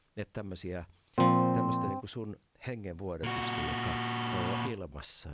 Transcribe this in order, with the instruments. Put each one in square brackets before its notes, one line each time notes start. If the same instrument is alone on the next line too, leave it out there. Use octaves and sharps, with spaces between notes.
[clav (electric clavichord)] A#2 F3 [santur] C4
[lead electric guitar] A#2 F#4